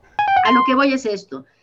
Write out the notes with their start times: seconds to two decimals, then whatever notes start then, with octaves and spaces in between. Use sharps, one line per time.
0.19 G#5
0.28 G5
0.36 F#5
0.45 C6